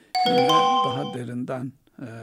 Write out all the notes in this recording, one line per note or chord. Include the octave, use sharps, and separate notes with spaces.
F#5
B4
G5
C6